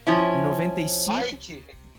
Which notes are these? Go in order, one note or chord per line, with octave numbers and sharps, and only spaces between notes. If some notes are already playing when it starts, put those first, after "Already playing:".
F3 C#4 E4